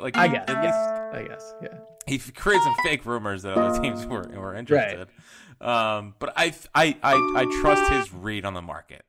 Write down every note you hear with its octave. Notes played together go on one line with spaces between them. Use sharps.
A#3
A3
A#4
B5
A#3 F4 D#5
D4 F#4 D6 D7
G4